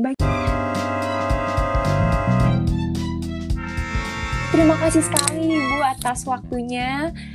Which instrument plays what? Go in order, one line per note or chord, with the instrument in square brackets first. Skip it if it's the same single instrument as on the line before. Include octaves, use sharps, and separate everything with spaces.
[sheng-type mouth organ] C#4 D#4 G#4 C5 E5 F5
[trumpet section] C4 A4 A#4
[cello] A3 C#4
C#5
A#2 F3
[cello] A3 E5 [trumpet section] C#6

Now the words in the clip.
Bagi Terima kasih sekali Ibu atas waktunya.